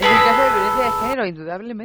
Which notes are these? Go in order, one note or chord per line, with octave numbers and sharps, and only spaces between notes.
G#4 A4 B4 B5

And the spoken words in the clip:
Es un caso de violencia de género, indudablemente.